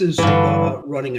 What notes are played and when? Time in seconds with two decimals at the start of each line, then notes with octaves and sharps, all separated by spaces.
0.18 E3
0.23 G2
0.27 D3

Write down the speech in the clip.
is uh, running